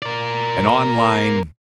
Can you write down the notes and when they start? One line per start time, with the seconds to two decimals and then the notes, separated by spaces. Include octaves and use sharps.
0.02 A#4 D5